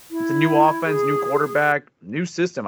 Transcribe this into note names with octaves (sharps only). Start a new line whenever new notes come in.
E4
G#4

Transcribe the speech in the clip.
it's a new offense, new quarterback, new system.